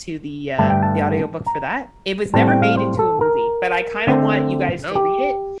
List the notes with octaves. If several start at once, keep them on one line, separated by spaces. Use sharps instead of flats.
G2 D3 A3 A5
G5
A5
A#5
A2 G3 C4 A5
G5
F5
C5
A4
A#4
D3 A3 C4
G4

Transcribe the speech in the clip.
to the uh the audiobook for that? It was never made into a movie, but I kind of want you guys No. to read it